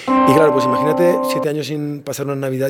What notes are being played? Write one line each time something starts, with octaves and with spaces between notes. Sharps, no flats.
C4 D4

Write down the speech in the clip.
Y claro, pues imagínate siete años sin pasar una Navidad.